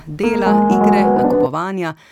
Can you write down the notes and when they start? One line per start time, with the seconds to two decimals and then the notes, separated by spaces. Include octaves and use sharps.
0.23 A#3
0.46 G#3
0.70 F#3
0.81 G#3
1.04 B3
1.16 B3
1.24 D4
1.31 B3